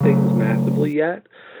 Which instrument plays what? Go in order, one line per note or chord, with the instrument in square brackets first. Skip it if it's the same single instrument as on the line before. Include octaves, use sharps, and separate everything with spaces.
[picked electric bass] C#3 F#3 A3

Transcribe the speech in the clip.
things massively yet.